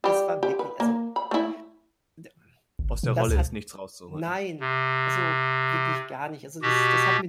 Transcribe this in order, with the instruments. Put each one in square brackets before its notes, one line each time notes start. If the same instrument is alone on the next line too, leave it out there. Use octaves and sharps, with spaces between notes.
[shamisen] G3 G4
G4
B4
A#3
B5
A3 E4
[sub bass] G1
B2
C#2
[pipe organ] C3
B2 F#4 G4